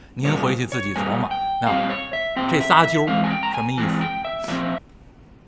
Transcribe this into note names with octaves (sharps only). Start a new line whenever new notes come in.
A#2 G3 C#5
C#5
A#2 G3 A#3 G#5
G5
A#2 G3 C4 F5
C#5
E5
A#2 G3 C4 G5
E5
E5
E3 G#3 C4 F5
G#5
G5
A#5
G#5
E3 G#3 C4 G#5
G5
E5
A#2 F3 C4 E5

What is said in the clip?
您回去自己琢磨。那这仨揪什么意思？